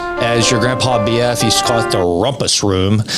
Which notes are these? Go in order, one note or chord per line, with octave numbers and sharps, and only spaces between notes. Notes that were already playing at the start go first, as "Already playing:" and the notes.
Already playing: F4
D4
C4
D4
G4
G4
F4